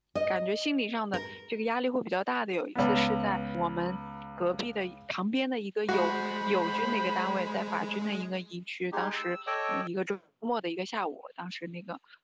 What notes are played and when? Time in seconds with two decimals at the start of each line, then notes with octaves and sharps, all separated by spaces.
0.15 D#5
1.14 A#4
2.75 C#2 B3
5.89 G#3 F#4 C5 B5
8.92 G#3 D#4 G4 G#4
9.16 E6
9.47 A4 C#5 D#5 G5 D6 E6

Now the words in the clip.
感觉心理上的这个压力会比较大的。有一次是在我们隔壁的旁边的一个友友军的一个单位，在法军的一个营区，当时嗯一个周末的一个下午，当时那个